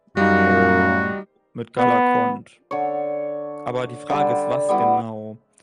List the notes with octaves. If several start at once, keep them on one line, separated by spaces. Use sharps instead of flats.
F#2 G3 D#4 F#4 F5
B3
D3 C#5
D3 G3
G3 B3 E4 F#4